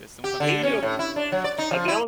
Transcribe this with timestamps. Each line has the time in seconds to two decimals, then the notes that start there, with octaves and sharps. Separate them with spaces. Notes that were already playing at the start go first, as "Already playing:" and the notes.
0.24 G4
0.40 D3
0.63 C#4
0.83 A2
0.99 E4
1.16 D4
1.32 F#3
1.44 D5
1.58 D#4
1.71 F3
1.88 E4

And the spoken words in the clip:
ב-25 מיליון. אז דינמו